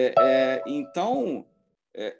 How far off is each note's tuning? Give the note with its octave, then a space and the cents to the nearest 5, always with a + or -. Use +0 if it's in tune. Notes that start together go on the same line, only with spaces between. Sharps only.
C#5 +20 E5 +0